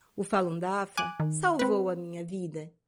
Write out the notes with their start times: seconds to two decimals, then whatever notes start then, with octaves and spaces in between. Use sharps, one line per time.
0.97 G#5 D6 F#6 D#7
1.20 D#3
1.59 C4 B4